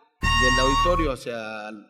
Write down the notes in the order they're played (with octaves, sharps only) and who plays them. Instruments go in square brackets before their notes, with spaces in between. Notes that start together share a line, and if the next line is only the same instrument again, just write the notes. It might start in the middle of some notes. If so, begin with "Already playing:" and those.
[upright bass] D#1 [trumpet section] A#5 [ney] C#6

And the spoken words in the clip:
del auditorio hacia